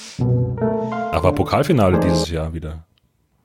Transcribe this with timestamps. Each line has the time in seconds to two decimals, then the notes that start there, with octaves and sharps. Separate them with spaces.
0.19 C2 F#2 B2
0.58 A3 A#4
0.92 F5 C6
1.24 D3
1.92 E3 A3 D#4 G#4 C5 D5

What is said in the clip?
Aber Pokalfinale dieses Jahr wieder.